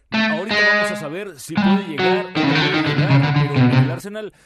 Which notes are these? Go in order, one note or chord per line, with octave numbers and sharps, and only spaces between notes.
A3
G#3
G#3
G3
F#3
D#3
C#3
D3
D#3
D3
D#3
D3
D3
C#3
D3
D3
C3
B2
C3